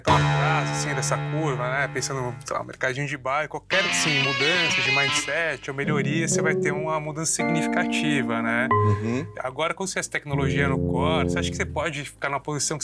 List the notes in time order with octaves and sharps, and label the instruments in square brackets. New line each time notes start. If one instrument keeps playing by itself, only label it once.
[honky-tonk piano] D2 B5
[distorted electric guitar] F3
F2
B3
C#5
F#4
B3
F#3
G#4
D3
[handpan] C#3 F3 G#3
[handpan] F#3 G4 C#5 [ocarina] F#4
[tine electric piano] A#3 D4 C7
[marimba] G#2
[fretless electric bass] E1 D3 C#4 [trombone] F2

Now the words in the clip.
Tão atrás, assim, dessa curva, né? Pensando no lá, mercadinho de bairro, qualquer, sim, mudança de mindset ou melhoria, você vai ter uma mudança significativa, né? Uhum. Agora, com essa tecnologia no core, você acha que você pode ficar numa posição que